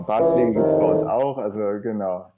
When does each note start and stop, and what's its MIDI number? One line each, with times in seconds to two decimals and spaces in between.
0.19 0.47 37
0.19 0.47 52
0.56 1.02 41
0.56 1.02 45
0.56 1.02 48
0.56 1.02 51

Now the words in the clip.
Bartpflege gibt's bei uns auch, also genau.